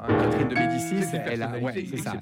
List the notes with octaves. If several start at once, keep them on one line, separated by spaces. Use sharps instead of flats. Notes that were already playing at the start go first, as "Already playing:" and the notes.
A1 D#2 A#2 D#3 G#3
E3 F5 G#6 C#7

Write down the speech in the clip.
hein, Catherine de Médicis, elle a, ouais, personnalité c'est ça.